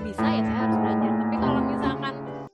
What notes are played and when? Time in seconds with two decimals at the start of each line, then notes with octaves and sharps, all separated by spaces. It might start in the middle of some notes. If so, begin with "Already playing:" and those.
0.18 A2
0.60 A2
0.72 G#2
0.85 A2
1.01 A#2
1.42 C3
1.83 C#3